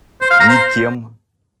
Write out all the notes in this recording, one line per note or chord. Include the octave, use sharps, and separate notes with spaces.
C5
F5
A#5
C5